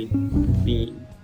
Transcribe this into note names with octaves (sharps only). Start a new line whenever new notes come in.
G#2 C#4
D1 C2 D4
A#1 F#2 B2
F#1